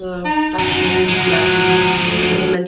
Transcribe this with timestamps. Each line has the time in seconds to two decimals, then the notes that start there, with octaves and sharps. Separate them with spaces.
0.25 D#4
0.59 F#2 F#3 D#4
1.09 F3 F#3 G#3
2.03 D2